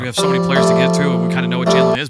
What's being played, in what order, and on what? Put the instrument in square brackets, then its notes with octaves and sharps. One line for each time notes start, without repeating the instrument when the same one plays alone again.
[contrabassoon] F3 [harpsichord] G3
[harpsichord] G3 A3
[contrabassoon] F3 [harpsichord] G3 A3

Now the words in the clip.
we have so many players to get to and we kind of know what Jalen is.